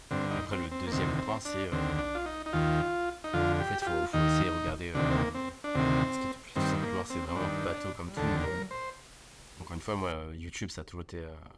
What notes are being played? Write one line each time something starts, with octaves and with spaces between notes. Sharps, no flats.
G2 D3 C4
D#4
C4
C4
A#3
D2 C3 D#3 C4
C4
D4
D#2 D3 C4
D4
F4
D#4
D#4
D#2 D#3 F4
D#4
F2 D3 F4
G4
G4
F4
D#2 D#3 D#4
D2 C3 D#3 D4
C4
A#3
C4
D4
D2 C3 D#3 C4
G2 D#3 C4
A#3
C4
C4
G2 D#3 D4
D#2 D3 A4
A#4
C5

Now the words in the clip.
Et après, le deuxième point, c'est. En fait, il faut, faut, essayer de regarder ce qui te plaît tout simplement. C'est vraiment bateau comme mm, tout, mm, mais mm, euh, encore une fois, moi, YouTube, ça a toujours été euh,